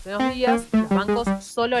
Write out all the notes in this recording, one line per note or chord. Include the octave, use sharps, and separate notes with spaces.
C4
A#3
A3
G3
G#3
G3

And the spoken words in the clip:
primeros días los bancos solo